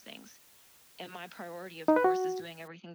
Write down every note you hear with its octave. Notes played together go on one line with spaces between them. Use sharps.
D#4
B4
F#4